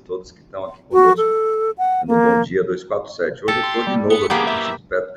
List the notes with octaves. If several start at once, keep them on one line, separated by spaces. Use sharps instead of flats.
F#4
A4
F#5
A#3
G4 A4
C6
G3
B3 C#7
C2 F2 A#3 B3 G4 G#4
F#3 E4 E5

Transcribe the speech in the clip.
todos que estão aqui conosco no Bom Dia 247. Hoje eu estou de novo aqui no Sindicato